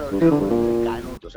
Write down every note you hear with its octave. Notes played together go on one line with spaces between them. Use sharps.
G2
E3
D3
G2
A#2